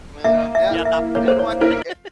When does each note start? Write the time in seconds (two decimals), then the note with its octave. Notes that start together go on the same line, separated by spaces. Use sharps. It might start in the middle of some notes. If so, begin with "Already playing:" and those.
0.24 A#3 E5
0.55 E5
0.70 E4 A#4
0.85 E5
1.15 A#3 C#5
1.28 C5
1.39 C#5
1.61 E4 A#4 C5